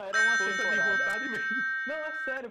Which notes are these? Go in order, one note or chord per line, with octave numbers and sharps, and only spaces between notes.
E6 G6 A#6 C#7